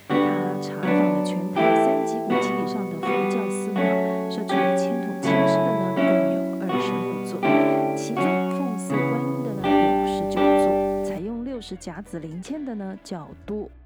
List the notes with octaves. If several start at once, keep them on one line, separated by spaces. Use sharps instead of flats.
D3 G3 B3 F#4
F#3 B3 D4
E3 A3 E4 G4
B2 G3 B3 F#4
G3 B3 F#4
F#3 A3 C#4 F#4
F#3 C#4 G4
C#3 F#3 A3 C#4 E4
F#3 C#4 E4
B2 G3 B3 F#4
D3 A3 C#4 E4 G4
F#3 C#4 F#4
C#3 E3 B3
G3 D4 G4
G3 D4 G4